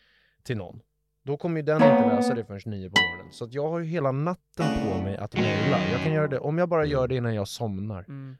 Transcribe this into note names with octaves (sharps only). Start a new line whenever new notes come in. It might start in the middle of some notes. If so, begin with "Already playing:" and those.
A#3 B3 C#5 A#5
B5
C2 C#3 A3 F#4 D5 F#5 D#6
F#2 D#3 F#3 C#4 F#4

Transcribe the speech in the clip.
till någon, då kommer ju den inte läsa det förrän nio på morgonen. Så att jag har ju hela natten på mig att mejla. Jag kan göra det, om jag bara gör det innan jag somnar, Mm.